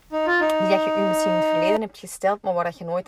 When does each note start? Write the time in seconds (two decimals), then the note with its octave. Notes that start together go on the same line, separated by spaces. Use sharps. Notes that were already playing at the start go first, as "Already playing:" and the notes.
0.12 D#4
0.26 F4
0.40 D#4